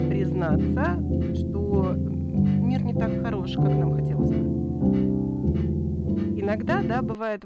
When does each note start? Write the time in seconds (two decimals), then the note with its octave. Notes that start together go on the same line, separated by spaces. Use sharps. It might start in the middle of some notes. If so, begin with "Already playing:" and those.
Already playing: E2 D3 F3 B3 D4
0.47 E1 E2 C3 G3 D4
1.09 F1 E2 C3 F3
1.71 F2 D3 G3 C4
2.33 G1 G2 D3
2.95 C2 C3 F3 C4
3.57 D2 D3 A3 C4 G4
4.18 E2 C3 F3 A3 D4
4.81 C2 C3 G3 D4 G4
5.43 E1 E2 D3 F3 A3
6.05 G2 F3 A3 E4
6.67 D2 C3 F3 A3